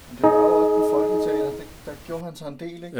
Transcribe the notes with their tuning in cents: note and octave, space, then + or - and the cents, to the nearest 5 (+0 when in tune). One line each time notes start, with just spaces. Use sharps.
D#4 +20 G#4 +30 D#5 -10